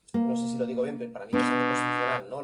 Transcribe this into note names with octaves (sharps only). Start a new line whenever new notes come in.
A#3
B2 B3 D4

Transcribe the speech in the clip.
no sé si lo digo bien, pero para mí que es anticonstitucional, ¿no?